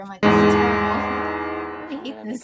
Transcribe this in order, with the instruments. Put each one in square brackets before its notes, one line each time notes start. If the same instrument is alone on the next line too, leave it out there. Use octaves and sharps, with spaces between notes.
[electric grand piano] E2 G#2 G#3